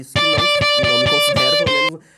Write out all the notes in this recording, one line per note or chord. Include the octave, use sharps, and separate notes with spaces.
D5
D5
D5
D5
D5
D5
C5